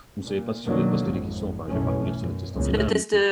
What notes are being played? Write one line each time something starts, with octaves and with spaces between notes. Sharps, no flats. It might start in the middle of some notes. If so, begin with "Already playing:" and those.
A#2
B2 D3 D#3 F#3 A#3
G#1 F2
B1 F#2 A2 E3 A3 C#4
F#2
C#2 A#2 C#3